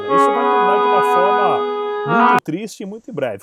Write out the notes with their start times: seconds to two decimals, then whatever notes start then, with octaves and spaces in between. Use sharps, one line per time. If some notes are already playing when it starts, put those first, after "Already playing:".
Already playing: G#4
0.09 C#4
0.31 B3
2.08 A#3
2.20 B3